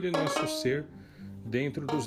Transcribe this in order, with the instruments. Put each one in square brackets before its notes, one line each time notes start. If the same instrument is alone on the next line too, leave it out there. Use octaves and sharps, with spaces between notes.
[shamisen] C#4 C#5
C#5
D#4 D#5
A#3 A#4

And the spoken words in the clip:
de nosso ser dentro dos